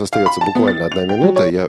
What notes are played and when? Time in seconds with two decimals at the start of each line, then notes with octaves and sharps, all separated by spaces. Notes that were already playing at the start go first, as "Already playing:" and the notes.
0.13 F5
0.26 B5
0.41 A5
0.55 B3
0.68 A6
0.92 F7
1.09 G5
1.23 F#3
1.36 C#5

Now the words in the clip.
остается буквально одна минута. Я